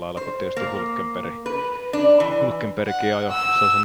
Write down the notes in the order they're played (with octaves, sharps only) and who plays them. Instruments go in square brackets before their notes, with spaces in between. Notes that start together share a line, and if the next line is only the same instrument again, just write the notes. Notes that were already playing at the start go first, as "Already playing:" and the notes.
[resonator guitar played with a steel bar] C5
A#3
B4
D4
E3
[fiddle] F#5
E6